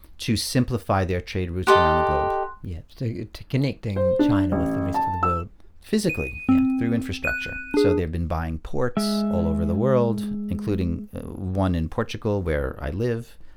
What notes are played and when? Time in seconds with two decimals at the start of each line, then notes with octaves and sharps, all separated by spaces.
1.67 G4 A4 D#5 C6 F#6
3.96 C5
4.19 D4
4.52 A1
4.94 A5
5.23 E6
6.09 D#7
6.49 C4
7.24 F#6 D#7
7.74 D4 G#4
8.97 G#3 E5